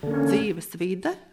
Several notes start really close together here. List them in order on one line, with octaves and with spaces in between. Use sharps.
D3 A#3 C#4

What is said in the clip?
dzīves vide